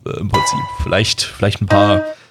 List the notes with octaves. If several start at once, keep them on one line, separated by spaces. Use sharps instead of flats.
B5
D#4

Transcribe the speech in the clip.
äh, im Prinzip. Vielleicht, vielleicht ein paar,